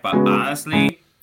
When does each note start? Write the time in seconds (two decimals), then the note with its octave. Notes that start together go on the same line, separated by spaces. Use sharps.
0.12 C#3 G#3 B3 F#4
0.72 C#3 G#3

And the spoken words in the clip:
But honestly,